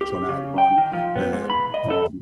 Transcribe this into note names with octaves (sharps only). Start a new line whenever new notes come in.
G4
C#3
G5
D#3
F3
B3
G#2
B5
D#5
A4